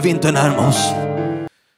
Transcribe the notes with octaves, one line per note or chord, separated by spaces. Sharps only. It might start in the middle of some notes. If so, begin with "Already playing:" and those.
Already playing: C#3 A3
F#3
G3 C#5 D#5
D5 E5
G#2
D#5 F5
D3 F5 G5
D3
E3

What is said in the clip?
vi inte närma oss.